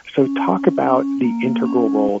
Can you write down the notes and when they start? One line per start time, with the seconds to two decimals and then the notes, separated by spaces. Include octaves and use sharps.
0.19 C#4
0.87 C#4
1.24 A#3
1.66 C#4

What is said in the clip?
So talk about the integral role